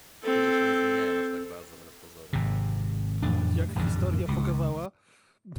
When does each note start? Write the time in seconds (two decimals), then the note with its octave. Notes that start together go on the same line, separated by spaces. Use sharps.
0.24 C4 A4
2.33 G#1 C3
3.22 F2 A2 E3 D4
3.76 A1 F2 G#2 D3
4.28 C#2